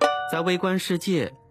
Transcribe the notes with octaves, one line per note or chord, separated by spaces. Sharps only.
D5 F#5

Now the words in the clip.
在微观世界，